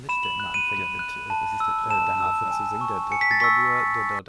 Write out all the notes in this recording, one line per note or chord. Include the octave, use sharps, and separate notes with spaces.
B5 E7
F#7
F#6
D#7
B5
F#6
A5
E6
A5 E7
E6
G#5
C#6 E6
G#5 C#7
B6
A6
C#6 E6 B6